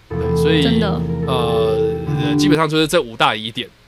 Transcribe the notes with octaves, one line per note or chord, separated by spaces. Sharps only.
E2 C3 F3 A3 C4 A4
A#4
A#4
A4
G4
A4
D3 G3 D4 G4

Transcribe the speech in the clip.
对，所以真的，呃，基本上就是这五大疑点。